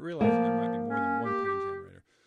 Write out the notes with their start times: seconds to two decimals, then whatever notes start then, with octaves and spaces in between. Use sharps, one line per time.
0.21 F3 A#3
0.90 C#4
1.24 G4
1.45 G4